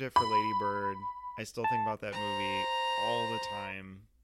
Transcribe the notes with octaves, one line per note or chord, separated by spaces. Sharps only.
B5
A5
C5 A#5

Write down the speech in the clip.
it for Lady Bird. I still think about that movie all the time.